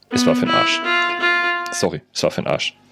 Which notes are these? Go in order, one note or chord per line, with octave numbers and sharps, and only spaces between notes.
B3
E4
F4
F4